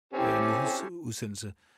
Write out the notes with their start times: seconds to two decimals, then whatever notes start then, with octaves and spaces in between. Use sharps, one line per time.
0.13 C4 C#4 E4 G4 A4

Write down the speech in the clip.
øh, nyhedsudsendelse